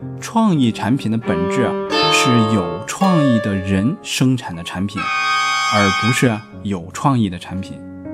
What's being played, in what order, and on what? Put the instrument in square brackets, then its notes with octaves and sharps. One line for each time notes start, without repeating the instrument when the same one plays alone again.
[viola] G3
[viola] D#4 [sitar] F4 A4 C#5
[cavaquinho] C#5 D5
[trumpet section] G#3 G5 C#6 D#6